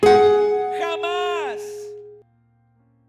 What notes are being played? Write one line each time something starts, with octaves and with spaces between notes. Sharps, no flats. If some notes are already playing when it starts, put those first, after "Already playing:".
G#4 F#5